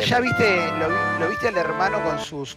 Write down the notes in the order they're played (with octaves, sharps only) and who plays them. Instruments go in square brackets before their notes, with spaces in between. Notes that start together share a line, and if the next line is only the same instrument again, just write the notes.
[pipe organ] G#2 F3 B3 D4 F4 [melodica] F5
[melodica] E5
D5
D5
[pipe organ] D3 A3 E4 A4 [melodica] C5
[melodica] B4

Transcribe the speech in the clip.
bien, ya viste, lo, vi- lo viste al hermano con sus,